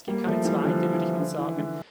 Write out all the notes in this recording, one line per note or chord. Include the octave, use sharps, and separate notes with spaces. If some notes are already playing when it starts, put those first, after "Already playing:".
G3 A#3
F3 A3
E3 G3
D3 F3
E3
D3
E3
D3